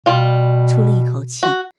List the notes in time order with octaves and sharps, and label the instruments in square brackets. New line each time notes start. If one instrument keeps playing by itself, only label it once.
[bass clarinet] B2 [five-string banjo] G3 F4
[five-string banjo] F#4